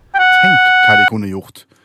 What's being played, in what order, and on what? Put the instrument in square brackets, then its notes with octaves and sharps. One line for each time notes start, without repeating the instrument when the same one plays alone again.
[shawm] G5
F#5